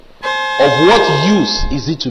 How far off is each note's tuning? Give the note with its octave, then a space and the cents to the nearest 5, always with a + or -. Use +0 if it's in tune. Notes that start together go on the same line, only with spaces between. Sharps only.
C5 +20 G#5 +40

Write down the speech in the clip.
Of what use is it to